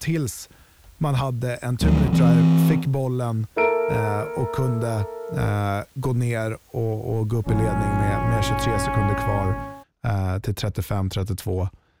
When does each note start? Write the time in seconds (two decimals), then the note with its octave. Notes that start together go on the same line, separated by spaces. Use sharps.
1.81 A1 D2 F3 F#3
2.13 E3 C4
3.56 A#3 E4 A4 A#4 D7
7.46 G#1 A#2 F3 C#4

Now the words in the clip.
tills man hade en two minute drive, fick bollen eh, och kunde eh, gå ner och, och gå upp i ledning med, med 23 sekunder kvar eh, till 35-32